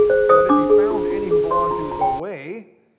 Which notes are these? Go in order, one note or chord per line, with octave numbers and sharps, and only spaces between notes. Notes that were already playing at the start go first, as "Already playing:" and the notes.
Already playing: G#4
C5
C5 D#6
D4 D6
G#4
F4
F4
G#4
C5 C6
F4 A#5
F4 A#5
G5